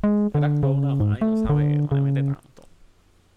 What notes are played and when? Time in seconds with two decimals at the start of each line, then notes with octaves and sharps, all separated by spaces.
0.04 G#3
0.35 D3
0.63 C#3
1.00 G#2
1.21 A3
1.49 D3
1.92 C#3